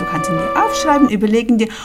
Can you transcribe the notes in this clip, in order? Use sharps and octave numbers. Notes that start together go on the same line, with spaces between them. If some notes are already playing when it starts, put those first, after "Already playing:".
Already playing: B3 E4 D5
F#3
B3 E4
F#3
B3 F#4